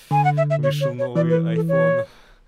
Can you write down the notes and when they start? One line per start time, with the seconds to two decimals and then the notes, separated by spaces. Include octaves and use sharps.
0.11 D3 G#5
0.25 F#5
0.37 E5
0.50 E5
0.63 C#5
0.81 C#5
0.99 C#5
1.16 E3 D5
1.30 B4
1.56 A4
1.69 C#5